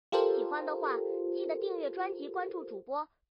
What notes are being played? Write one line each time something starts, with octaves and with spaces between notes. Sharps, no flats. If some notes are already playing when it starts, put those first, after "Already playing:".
F4 G4 A4 A#4 C5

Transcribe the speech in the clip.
喜欢的话记得订阅专辑，关注主播